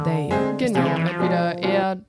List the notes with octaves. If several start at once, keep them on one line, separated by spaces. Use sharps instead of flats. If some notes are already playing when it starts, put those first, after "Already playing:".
Already playing: D3
G#3 C4 G#4
C3 G#3 C4 G#4
D3
E3
F3
B2 G#3 D4 F4
B2 G#3 D4 F4